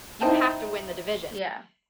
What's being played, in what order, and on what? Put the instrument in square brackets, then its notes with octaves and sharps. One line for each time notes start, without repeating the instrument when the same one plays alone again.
[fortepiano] D#4 E4 C5 D#5 G5 A5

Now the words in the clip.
You have to win the division. Yeah.